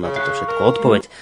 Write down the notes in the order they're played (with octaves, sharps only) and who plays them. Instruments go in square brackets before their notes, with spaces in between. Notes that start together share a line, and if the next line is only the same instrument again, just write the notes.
[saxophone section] C#3
[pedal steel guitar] F5 C#6 [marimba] F#6
[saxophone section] A#4
[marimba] G#3 A3 G4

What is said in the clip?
na toto všetko odpoveď.